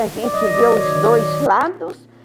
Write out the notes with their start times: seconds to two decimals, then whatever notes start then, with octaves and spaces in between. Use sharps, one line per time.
0.24 D5
0.33 F#3 D#5
0.54 F#3 D5
0.75 D#3 C#5
0.95 D#3 D5
1.16 D#3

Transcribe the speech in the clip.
a gente vê os dois lados